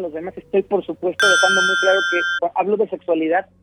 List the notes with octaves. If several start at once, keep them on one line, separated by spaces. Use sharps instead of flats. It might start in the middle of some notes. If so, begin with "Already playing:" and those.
F6 G6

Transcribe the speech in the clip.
los demás, estoy por supuesto dejando muy claro que hablo de sexualidad